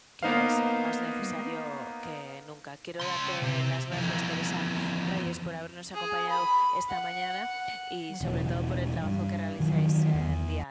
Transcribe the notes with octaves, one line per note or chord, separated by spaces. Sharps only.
A#3 B3 D#4 C5 F5
C#3 C6
C3
F2 E3
G#4
B5
F#5
E1 C#3 E3
G2
F2 D#3 E3 F#3
E2